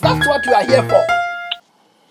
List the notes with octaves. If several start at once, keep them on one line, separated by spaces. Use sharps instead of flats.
D#2
G#6
G5
A#2
E5
F5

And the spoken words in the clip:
That's what we are here for.